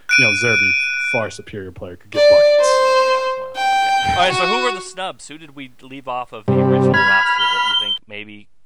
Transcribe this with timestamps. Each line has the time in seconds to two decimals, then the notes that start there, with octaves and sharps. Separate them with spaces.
0.09 F#6 D7 D#7
2.15 D5
2.60 C5
3.56 G5
4.28 F#4
6.48 G2 C3 G3
6.94 B5 F6 G#6
7.39 G7